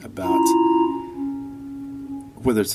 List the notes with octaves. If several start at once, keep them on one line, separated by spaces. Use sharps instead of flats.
C#4 E4 F4 A#5
C#4